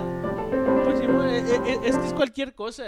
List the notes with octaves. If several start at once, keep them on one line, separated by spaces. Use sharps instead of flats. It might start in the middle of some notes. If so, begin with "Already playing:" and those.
Already playing: C3 F3 D5
A2 G3 D5
A4
C4
A2 G3 C4
D4
C4
C3 F3 C4
A2 G3
C4
C3 F3 D4